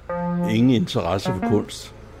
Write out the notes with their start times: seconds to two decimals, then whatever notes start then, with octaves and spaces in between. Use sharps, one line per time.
0.09 F3
1.25 F#3
1.42 A#3